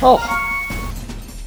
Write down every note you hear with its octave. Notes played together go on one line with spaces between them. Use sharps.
A#5
F5
C#6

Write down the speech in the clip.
Åh,